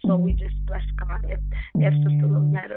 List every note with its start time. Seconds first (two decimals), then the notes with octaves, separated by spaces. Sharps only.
0.04 F3
0.30 G1
1.75 D3